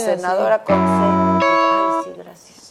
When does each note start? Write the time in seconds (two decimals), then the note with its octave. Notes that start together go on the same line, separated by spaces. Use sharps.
0.70 F#2 E4
1.42 C#5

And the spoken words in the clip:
senadora con C. y- ay, sí, gracias.